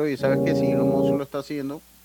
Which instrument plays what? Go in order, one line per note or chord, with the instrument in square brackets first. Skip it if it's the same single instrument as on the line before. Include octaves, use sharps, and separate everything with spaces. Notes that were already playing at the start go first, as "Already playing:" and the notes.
[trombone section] E2 C#3 G3 A#3 C#4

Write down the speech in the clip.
oye, ¿sabes qué? Si Elon Musk lo está haciendo,